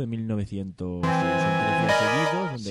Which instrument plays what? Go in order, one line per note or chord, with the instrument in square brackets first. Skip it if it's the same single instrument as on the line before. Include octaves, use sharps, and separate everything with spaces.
[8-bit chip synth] E3 [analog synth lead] C4 [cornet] G#5
[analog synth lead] A#4 [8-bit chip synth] D5 D#5 B5